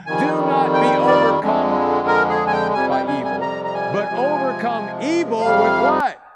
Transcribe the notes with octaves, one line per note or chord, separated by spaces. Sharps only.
F2 D#3 G3 G#5
G5
D5
F2 D3 G#3
A#4
G#4
G#5
G5
F2 C3 G3 G#5
G5
G#5
G#5
A#5
A#5
G#5
C3 F3 G#3
F2 C3 G3 F5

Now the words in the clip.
Do not be overcome by evil, but overcome evil with what?